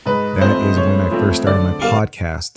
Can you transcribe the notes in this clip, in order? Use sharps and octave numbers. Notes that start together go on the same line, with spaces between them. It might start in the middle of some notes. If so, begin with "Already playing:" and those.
G#2 B4
F3 A3 C4 C5
G#2 C#5
F3 A3 C4
D3 D5
G3 A#3 F5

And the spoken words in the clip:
that is when I first started my podcast.